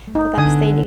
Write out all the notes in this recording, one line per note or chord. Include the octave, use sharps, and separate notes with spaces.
D#4
D3 G#5 D#6